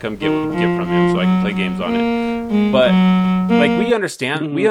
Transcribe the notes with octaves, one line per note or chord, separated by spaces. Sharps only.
D#3
F3
F3
F#3
F#3
A#3
G#3
F#3
A#3